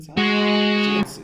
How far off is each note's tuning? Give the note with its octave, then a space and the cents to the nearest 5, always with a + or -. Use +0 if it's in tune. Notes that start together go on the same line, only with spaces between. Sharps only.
G#3 +0 F#4 +0